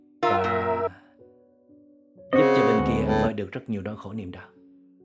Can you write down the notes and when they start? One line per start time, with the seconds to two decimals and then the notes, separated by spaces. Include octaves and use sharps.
0.23 F4 A#4 E5
0.44 A#2
2.33 C#3 C4 F#4 D#5
2.78 D2 G#3 B3
3.05 A2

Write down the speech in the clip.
và giúp cho bên kia vơi được rất nhiều nỗi khổ niềm đau.